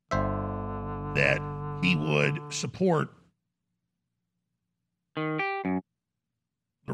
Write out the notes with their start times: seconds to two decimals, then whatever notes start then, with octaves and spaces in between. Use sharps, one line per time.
0.11 G1 D3 C5 E5
5.17 D#3
5.39 G4
5.65 F#2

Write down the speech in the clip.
that he would support the